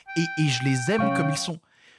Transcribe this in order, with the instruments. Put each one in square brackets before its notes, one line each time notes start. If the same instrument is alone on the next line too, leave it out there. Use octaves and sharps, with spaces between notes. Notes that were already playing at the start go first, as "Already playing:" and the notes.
[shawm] G5
G5
[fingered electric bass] C3 F#3 C#4 [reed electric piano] C#5 F5 C#6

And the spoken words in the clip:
et je les aime comme ils sont.